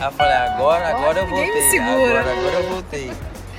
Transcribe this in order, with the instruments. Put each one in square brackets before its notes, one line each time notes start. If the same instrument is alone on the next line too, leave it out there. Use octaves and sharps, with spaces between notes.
[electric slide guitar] F#5
[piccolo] A#5
[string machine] F#4 C5 C#5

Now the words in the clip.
Aí eu falei, agora, agora, agora eu voltei. Agora, agora eu voltei.